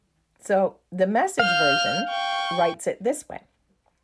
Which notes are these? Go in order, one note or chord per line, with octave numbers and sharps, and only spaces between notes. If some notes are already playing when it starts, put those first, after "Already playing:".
F5 F6 G6
G5 C#6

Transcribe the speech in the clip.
So the message version writes it this way